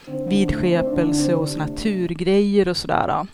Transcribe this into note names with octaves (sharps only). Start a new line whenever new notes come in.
D3 C4
D3
A3
A3 C4
D4
D3
D4
D3
C4
C3 D4
A3
C3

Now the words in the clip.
vidskepelse och såna här turgrejer och sådär.